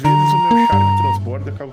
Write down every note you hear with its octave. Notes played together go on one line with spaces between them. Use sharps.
D3 A#5
A#3
G2